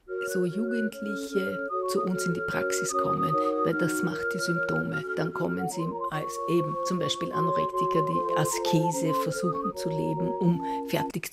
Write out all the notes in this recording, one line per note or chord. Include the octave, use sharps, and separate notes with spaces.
F#4 A#4 C#5 F6
F#6
F#4 A#4 C#5 F6
F#6
C#4 A4 C#5 F6
C#4 A4 C#5
F#4 A4 C#5 D#6
C#6
D#6
F#4 A4 C#5 F6
C#4 F#4 A#4 C#5
C#4 F#4 A#4 C#5 D#6
D#4 F#4 A#4 C#5
D#4 F#4 A#4 C#5 F6
F4 A#4 C#5
F4 A#4 C#5
C#4 F#4 A4
C#4 F#4 A4 F6
F6
F#5
F4 A#4 C#5 A#5
C6
A#5
C6
F4 A#4 C#5 C#6
F4 C5
F4 C5
F#4 A4 C#5 C6
F#4 A4 C#5
F4 A4 C5
F4 A4 C5 A#5
A5
A5
C#4 A4 C5 A#5
C6
C#4 A4 C5 F6
D#6
C#6
D#6
F#4 A#4 C#5 A#5
F#4 A#4 C#5
C#4 F4 A#4 A5
C#4 F4 A#4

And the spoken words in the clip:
so Jugendliche zu uns in die Praxis kommen, weil das macht die Symptome. Dann kommen sie als eben zum Beispiel Anorektiker, die Askese versuchen zu leben, um fertig